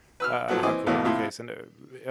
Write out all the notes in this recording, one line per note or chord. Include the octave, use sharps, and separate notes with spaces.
B4 E6 F6
F3 F#3 A3 B3 F#4
E3 C4 D#5 G#5 D6
E2 B2 E3 A3 A#3
A2 C3 F4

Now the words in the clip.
Den här coronakrisen.